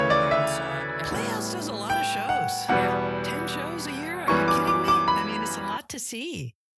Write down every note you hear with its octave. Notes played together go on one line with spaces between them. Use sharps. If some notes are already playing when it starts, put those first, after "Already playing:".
Already playing: D2 C#3 E3 A3 B4 C#5
D5
E5
A2 G3 B3
G5
F#5
E2 B2 G3 B3 F#5
F#2 E3 G3 B3 C#6
D6
D6
D6
B5